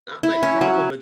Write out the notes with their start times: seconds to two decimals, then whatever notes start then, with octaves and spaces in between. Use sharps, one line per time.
0.23 E4
0.43 C#4
0.61 F#3